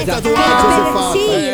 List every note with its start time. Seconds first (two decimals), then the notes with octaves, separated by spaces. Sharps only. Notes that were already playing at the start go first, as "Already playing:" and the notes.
0.25 D4
0.36 F#4
0.47 B3
0.58 C#4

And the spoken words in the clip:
Il tatuaggio per- si è fatto, Sì, eh.